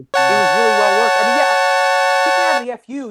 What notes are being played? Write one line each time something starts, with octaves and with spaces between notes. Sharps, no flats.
C#5 F#5 A5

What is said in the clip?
You know? It was really well worked. I mean, yeah, I- kicking out of the FU.